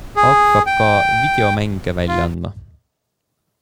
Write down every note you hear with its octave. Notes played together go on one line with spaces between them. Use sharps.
G#4
G5
F4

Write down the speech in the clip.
hakkab ka videomänge välja andma.